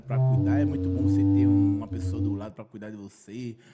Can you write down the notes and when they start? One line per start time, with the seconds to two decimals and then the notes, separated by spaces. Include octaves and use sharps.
0.06 C3
0.37 G2
0.67 F#2
0.98 G2
1.91 F#2
2.03 F#2
2.14 G2